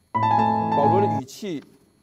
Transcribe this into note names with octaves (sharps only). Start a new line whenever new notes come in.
A2 B5
A5
G#5
A3 A5
E3
A5
A2 G#5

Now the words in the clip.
保罗的语气